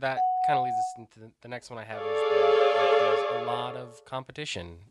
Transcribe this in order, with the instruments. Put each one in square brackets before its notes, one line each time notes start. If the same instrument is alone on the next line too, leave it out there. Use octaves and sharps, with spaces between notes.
[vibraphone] F#5
[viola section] G#4 A4 C#5 D5 F5